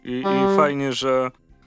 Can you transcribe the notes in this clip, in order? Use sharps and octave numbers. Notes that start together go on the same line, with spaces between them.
G3